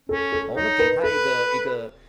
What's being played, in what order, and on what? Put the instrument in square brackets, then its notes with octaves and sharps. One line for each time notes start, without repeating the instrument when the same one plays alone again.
[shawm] C#4 [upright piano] A4
[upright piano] A4
[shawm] D#4 [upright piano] C#5
[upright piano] B4
[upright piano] A4 [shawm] B4